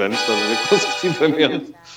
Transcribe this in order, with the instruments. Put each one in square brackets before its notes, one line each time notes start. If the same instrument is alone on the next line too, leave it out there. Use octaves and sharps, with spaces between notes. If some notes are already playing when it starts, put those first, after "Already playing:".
[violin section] B4 D5 G5 G#5 D#6 F#6